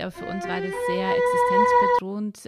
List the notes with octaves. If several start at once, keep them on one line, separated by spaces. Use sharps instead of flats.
F4
G4
B4
B4